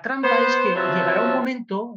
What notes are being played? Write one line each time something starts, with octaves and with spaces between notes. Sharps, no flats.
B3 C5
C3 F3 F#3 C#5 E5 A5